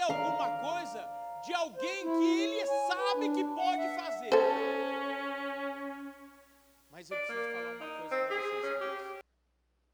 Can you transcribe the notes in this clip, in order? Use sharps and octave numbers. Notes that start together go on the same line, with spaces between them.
D5 F5 A#5
C5
E4
C#5
G#5
B4
D4
F#5
E5
E5
C#4 A4 C5
D5
A#3
D#4
C4
G#4
C#4
G4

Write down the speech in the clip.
alguma coisa de alguém que ele sabe que pode fazer. Mas eu preciso falar uma coisa para vocês, queridos.